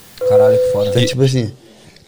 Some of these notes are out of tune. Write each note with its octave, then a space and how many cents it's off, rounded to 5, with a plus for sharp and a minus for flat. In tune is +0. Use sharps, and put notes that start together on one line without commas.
B4 +40